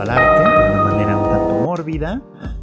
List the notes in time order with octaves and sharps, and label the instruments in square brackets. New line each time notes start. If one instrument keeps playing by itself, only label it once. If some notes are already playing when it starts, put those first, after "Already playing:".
Already playing: [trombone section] G2 D#3 F#3
[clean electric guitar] D#5
D#5
[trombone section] G#2 E3 G3 B3 D#4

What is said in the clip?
al arte, de una manera un tanto mórbida,